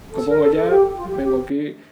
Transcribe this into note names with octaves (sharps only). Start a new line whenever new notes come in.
A4
A#4
A4
A4
G4
F4
G4
G4